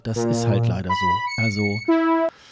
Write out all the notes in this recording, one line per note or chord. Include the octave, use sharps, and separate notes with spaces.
A#2
B5
C#7
E4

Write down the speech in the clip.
Das ist halt leider so. Also